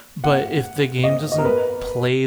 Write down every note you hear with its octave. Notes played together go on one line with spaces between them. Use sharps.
F#5
D#5
D#5
A#4
B4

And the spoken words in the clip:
but if the game doesn't play